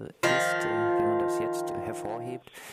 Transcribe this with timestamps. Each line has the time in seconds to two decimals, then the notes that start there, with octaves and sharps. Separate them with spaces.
0.23 D#3 F3 F4